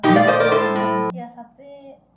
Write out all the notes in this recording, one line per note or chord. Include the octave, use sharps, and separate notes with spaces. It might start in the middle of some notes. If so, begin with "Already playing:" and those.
A#2 D#4 G4
D5 F5
A#2 C5 D#5
A#4 D5
A2 A4 C5
A2